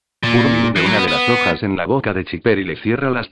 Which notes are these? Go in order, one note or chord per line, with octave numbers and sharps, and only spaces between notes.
A#2
E3
F#3
B3
B3